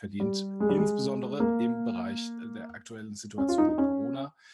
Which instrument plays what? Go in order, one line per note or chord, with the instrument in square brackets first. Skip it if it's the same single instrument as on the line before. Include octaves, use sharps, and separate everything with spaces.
[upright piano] G3
G#3
G3
G#3
A#3
C#4
F4
D#4
D#4
C#4